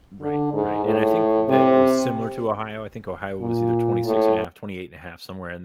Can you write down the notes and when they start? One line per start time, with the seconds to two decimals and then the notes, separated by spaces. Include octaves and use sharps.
0.21 D3
0.53 G#2
0.86 A2
1.49 C3
3.41 A#2
4.05 A2